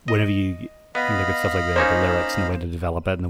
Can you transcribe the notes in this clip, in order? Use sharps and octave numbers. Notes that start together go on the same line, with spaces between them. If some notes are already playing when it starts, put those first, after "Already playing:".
D#5
B3 D#5 F5 B5
A#3 C#4 D#4 C5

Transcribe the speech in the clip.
whenever you look at stuff like the the lyrics and the way to develop it and the